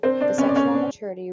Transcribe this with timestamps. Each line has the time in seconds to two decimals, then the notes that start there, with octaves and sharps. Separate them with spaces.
0.03 C4 D4 C5
0.21 D4 D5
0.38 B3 C#4 C#5
0.49 D5
0.56 C#4 C#5
0.74 D4